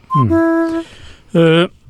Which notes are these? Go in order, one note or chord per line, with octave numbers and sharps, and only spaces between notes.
C6
E4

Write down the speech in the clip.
Mm. Uh,